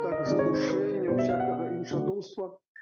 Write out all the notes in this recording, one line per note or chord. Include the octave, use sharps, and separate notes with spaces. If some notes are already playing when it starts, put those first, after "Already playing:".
Already playing: D3 A#4
D#5
C3 D#3 G#3 D5
C#5
C5
B4
B2 G3 C5
E5
F5
F#5
D3 F#3 A3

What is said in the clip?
так задушэння всякага іншадумства